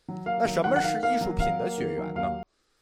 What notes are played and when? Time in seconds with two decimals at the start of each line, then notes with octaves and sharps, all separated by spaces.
0.08 F#3
0.26 A#3 F5
0.45 F#3
0.64 D#3 F#5
0.76 F#5
0.83 D#3 F5
1.03 A#3 F5
1.21 F#3
1.40 F#3 F5
1.59 A#3
1.78 D#3
1.97 F#3
2.15 D#2 F5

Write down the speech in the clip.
那什么是艺术品的血缘呢？